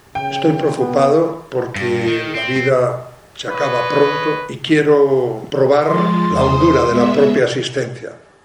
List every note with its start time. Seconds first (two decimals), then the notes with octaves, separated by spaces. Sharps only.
0.15 C#3 G5
0.78 B3
1.76 G2
2.07 D#3
2.35 C4
3.52 B4 C#5 D#5
5.87 F3 G#3 C6 A6
6.29 E2 C5 D#6
6.87 G#3 B3 E5